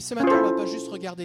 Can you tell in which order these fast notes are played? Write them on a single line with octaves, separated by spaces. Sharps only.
C#4 F4 C5 A4 E4